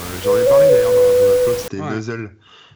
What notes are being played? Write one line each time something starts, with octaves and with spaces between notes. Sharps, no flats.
B4
C#5
B4